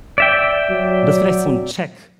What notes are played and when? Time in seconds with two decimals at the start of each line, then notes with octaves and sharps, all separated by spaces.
0.18 D5 E5 G5
0.70 F#3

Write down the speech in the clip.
Und das ist vielleicht so ein Check,